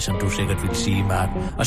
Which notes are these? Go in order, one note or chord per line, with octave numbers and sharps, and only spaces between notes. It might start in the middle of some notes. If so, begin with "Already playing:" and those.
G#3 B4 D5 B5
D2 A2 F3
A#3
G2 B2
F2 F#3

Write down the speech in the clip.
som du sikkert vil sige, Mark. Og